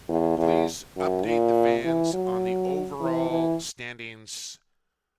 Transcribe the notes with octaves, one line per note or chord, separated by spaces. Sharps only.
E2
E2
F#2
A#2
E3
F#3
E3
E3